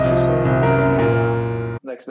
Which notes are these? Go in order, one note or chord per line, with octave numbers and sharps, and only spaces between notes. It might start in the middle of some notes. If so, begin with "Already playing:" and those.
Already playing: C2 D#5
F3
D#3
C2
F#2 A#4
F#2
A#2 A#4